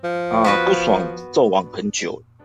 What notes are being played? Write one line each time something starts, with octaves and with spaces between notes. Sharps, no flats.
F3
B3 F#4 B4